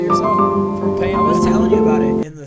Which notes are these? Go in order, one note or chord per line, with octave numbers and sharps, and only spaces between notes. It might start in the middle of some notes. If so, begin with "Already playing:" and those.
Already playing: F3
G2 D6
F3 C6
G2 D6
G2
G2
G2
G2
D2 C6
F3
D2
D2
D2 A4
F3
C3